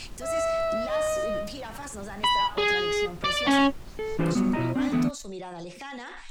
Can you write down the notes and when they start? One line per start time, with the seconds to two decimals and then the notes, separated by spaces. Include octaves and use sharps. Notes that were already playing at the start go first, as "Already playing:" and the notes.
0.24 E5
0.90 D#5
2.24 B5
2.58 G#4
3.24 D5
3.47 C#4
3.99 A4
4.19 E3 D4 F4 G#4 B4 C5
4.35 F#3 G3 B3
4.53 B2 E4 C#5 D#5 A#5
4.76 C4 D4
4.92 D3 E3 A3 B3